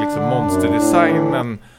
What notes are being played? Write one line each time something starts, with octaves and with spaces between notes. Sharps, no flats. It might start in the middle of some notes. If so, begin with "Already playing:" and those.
Already playing: D4
D3
F#2
A2
E3